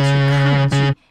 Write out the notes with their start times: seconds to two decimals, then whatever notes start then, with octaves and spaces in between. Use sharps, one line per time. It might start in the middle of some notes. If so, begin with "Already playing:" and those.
Already playing: C#3
0.72 C#3